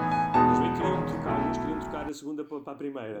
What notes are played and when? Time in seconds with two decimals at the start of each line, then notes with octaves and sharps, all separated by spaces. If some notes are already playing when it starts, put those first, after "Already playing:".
Already playing: A2 E3 B3 D#4 G#5
0.12 G#5
0.34 E2 B2 G#3 B3 D#4 A5
0.80 E1 E2 D#3 G#3 C#4
1.26 B1 B2 A3 E4